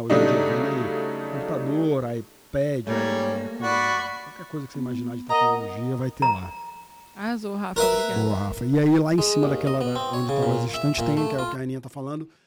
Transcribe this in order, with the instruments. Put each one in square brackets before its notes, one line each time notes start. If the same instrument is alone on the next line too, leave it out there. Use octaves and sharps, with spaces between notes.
[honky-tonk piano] C#3 F#3 G3 A3 D4 D#4
[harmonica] G3 C#4 [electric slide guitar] A3 A#3
[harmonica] F#4 D5 [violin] B5 C#6
[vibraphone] B3
[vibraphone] A#4 F#5 [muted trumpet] D#5 [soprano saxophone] A#5
[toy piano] A#5
[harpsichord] A#4 B4 E5
G#3
D#2
D#5
B3
C4
C#5
C#3
A#2
E5
A#2
A3
F4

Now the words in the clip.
Hoje em dia. Vendem computador, iPad, aí, é, qualquer coisa que você imaginar de tecnologia vai ter lá. Arrasou, Rafa, obrigada. Boa, Rafa. E aí, lá em cima daquela da- onde estavam as estantes, tem, que é o que a Aninha tá falando,